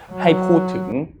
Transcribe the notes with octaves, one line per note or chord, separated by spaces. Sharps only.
F#3